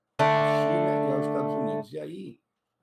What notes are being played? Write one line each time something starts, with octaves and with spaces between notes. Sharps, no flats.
D3 A3 D4